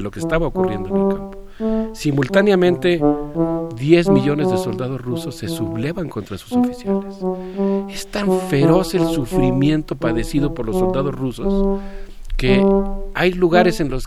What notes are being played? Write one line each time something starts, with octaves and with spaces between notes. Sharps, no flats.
E3
F#3
G3
A3
G3
C3
D3
E3
G3
F#3
E3
E3
B3
G3
F#3
G3
F#3
E3
E3
F#3
E3
E3
F#3
G3
G3
A3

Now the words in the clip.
lo que estaba ocurriendo en el campo. Simultáneamente, 10 millones de soldados rusos se sublevan contra sus oficiales. Es tan feroz el sufrimiento padecido por los soldados rusos que hay lugares en los